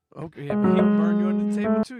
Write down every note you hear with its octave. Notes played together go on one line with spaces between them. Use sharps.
G#3
F#3
G#3
A3